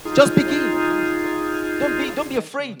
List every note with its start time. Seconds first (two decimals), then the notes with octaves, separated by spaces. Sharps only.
0.05 D#4 F4 G#4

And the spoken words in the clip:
Just begin. und hab nicht diese Angst. Don't be- don't be afraid.